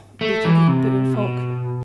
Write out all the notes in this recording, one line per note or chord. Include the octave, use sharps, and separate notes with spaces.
A3
E3
C3
B2